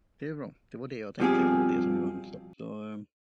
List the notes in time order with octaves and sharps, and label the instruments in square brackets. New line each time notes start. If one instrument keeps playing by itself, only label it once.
[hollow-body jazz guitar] G2 B2 F3 C4 G4 G#4